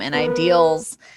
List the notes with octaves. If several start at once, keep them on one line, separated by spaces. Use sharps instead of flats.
B3 A#4 B4